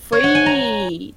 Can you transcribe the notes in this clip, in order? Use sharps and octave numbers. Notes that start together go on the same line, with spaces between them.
C#5
F#5
G#5
A#5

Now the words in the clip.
Foi.